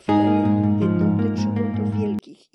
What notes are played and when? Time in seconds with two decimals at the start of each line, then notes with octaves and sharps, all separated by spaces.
0.08 G#2 D#4 G#4
0.27 A#3
0.45 G#2
0.63 G#2
0.82 F3
1.01 G#2
1.19 A#3
1.38 G#2
1.56 A#3
1.74 G#2
1.92 G#2